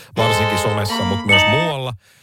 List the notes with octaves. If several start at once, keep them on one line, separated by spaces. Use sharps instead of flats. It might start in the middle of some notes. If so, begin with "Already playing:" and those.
G#3 A4 C5
A#3 B5
D#4 A5 C#7 F#7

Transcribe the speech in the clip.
varsinkin somessa, mutta myös muualla.